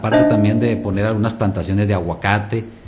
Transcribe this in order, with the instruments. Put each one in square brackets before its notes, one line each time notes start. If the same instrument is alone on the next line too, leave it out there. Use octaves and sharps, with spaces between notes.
[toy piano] D4 D#4 C5 D#5 E5